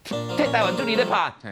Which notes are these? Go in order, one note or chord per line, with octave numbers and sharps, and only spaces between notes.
A#2 D4
F3 A#3
A#2 C#4
F3 A#3 D4
C#3 A#4
F3 A3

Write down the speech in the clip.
替台湾助力的拍，